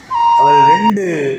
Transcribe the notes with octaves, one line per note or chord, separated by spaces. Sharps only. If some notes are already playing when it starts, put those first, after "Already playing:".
C6
A#5